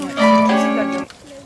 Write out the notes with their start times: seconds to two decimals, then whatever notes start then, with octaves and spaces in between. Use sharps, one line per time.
0.17 A3 D5 D#5 A#5 B5
0.49 C#4 D4 G4 C#5